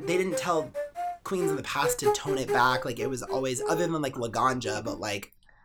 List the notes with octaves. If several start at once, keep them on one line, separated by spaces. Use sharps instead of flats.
G4
G#4
C5
D#5
D5
F5
G4
B4
G#4
G4
G#4
C5
G#4
G4
G#4
G4
G4
D4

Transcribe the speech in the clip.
they didn't tell queens in the past to tone it back like it was always other than like laganja but like